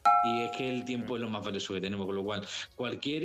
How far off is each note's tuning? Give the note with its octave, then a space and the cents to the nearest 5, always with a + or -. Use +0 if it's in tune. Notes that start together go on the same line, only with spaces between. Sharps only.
F5 +35 G#5 -35 E6 +25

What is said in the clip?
Y es que el tiempo es lo más valioso que tenemos, con lo cual cualquier